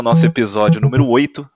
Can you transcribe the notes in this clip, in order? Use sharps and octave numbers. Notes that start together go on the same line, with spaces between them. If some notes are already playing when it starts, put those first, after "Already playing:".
E3
E3
C#3
B2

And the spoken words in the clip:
o nosso episódio número 8,